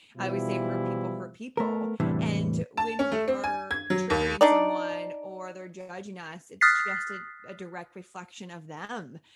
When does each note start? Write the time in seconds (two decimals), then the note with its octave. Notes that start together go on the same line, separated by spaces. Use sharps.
0.17 B2 E3 F3 G3 E4
1.57 A3 B3 A#4
2.00 E2 A2 C3 E3 G3 D4
2.77 A5
2.99 C#4
3.12 A3
3.28 C4
3.44 G#5
3.71 G#6
3.90 F#3
4.10 D#2
4.41 D4 D#4 D5
6.61 D#6 F6 F#6 A6 B6 C7